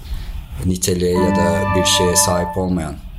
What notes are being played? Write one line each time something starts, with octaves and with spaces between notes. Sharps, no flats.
G2 D5 A5 B5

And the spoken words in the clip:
niteliğe ya da bir şeye sahip olmayan